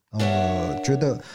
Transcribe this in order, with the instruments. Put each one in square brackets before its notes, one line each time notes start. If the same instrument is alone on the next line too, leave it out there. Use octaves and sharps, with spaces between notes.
[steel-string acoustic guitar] D4 A#4 C#5 E5 F#5